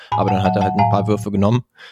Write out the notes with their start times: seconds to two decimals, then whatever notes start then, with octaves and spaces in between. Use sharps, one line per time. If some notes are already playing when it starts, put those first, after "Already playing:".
0.12 A2 G#5 B5
0.28 F#5 A5
0.45 F#3 F#5 A5
0.61 F#5 A5
0.79 A2 F5 G#5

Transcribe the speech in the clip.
Aber dann hat er halt ein paar Würfe genommen.